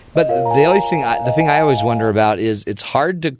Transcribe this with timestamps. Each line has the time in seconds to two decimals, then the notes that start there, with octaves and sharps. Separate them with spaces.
0.16 D#5
0.28 F4 A#4 C#5 F5
0.45 A#5
0.51 G#5
0.65 G#5
0.71 A#5
0.93 G#5
1.08 F5
1.25 D#5
1.41 G#5
1.56 G#5
1.78 F5